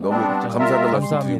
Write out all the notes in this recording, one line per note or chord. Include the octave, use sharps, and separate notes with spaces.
B3 C4 D4
F4 A#4 E5
C6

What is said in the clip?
너무 감사하다는 말씀 감사합니다.